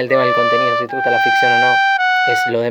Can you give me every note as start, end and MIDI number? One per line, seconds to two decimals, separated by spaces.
0.11 0.82 74
0.91 1.96 79
1.99 2.49 78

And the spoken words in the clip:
el tema del contenido, si te gusta la ficción o no, es lo de